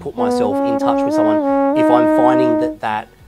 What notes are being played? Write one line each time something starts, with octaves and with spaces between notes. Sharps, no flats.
B3
C#4
C#4
D#4
C#4
D#4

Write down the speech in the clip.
put myself in touch with someone if I'm finding that that